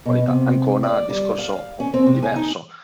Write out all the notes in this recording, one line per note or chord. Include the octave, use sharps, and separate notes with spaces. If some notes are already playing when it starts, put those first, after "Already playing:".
B2
C3
D5
G3
F5
C#4
C4
C3
G#5
D#4